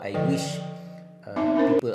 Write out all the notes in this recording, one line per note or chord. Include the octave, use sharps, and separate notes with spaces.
D3 F3 A4 D#5 G5
B3 C4 D#4 E5 D6
C#4 D4 A#4 C5